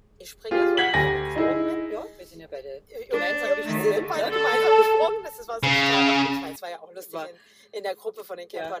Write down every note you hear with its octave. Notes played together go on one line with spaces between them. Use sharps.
F4 G4 G#4
F#5 G#6 B6 F#7
D2 G4 G#5 A#6
D#4 E4 G#4
D4
D#3 A3
D3
A4
A5
C#3